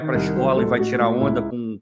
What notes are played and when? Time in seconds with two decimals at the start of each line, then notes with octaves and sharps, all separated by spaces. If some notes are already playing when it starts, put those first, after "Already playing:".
Already playing: D#3
0.14 C2 D#5
0.36 F#3 C5
0.57 A1 A4
0.79 A1 F#4
1.00 A2
1.21 C#2 E4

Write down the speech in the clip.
para a escola e vai tirar onda com,